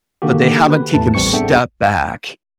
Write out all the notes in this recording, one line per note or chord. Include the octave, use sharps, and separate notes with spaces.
D3 D#3 A#3 F#4 G4
B4
E2 A2 A3 A5
A1 G3 C4 C#6 C#7
B3 D4 G#4 A4 E5 G5